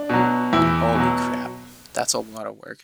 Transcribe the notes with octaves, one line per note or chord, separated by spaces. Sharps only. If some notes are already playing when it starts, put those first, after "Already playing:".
Already playing: D4
B2 F#3
E2 E4
B2 F#3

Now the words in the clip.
Holy crap. That's a lot of work.